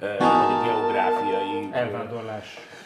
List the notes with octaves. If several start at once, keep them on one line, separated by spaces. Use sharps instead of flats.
B3 D#4 E4 F#4 A#4 G#5 A5